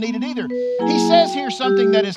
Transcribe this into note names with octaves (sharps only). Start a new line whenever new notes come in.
B3
B4
F#3 A#3 E4 G#4 G#5 A#5
F#4 G5
G3 G4 E6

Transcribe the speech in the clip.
needed either. He says here something that is